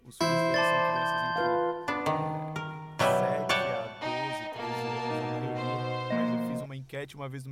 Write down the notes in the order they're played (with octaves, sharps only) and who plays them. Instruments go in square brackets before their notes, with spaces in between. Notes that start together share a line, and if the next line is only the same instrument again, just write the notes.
[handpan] E3 [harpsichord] E4 [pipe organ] C5
[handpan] D5 [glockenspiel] A5 C6 A6
[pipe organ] G6
[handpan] F4 B4 F5
[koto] B3 D4
D#3
A#4
B2 F#3 G3 E4 G5 G#5
C#5 D5 F#5 G5 A5
[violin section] D#4 G5
[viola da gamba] B2 [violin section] A#3 A5
[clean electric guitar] D#4
[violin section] C5
[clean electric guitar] F3 A#3 D#5